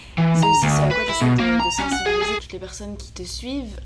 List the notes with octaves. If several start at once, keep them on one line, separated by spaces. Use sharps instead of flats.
E3
A#5
D2
B4
E4
B2
A#3
A#5
C#4
F#5
G#4
G#4